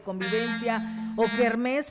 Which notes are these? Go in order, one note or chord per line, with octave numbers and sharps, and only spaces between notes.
F3 A#3
A3
A3
A3
G#3 A#3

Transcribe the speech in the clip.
convivencia o kermés